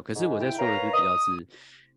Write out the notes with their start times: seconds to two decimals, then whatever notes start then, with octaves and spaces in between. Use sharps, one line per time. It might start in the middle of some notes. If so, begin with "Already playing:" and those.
0.16 G#2 D3
0.41 E4 G5
0.59 A#4 B4 C#5 F5 A#5
0.94 D#6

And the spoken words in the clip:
可是我在说的是比较是